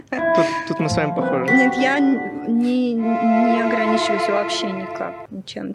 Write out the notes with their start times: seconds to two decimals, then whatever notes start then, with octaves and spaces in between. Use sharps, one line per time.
0.19 E4
0.79 F3
1.19 C4 B4
1.48 F#4 G4 B6
1.78 D3
2.99 F4 A4 E5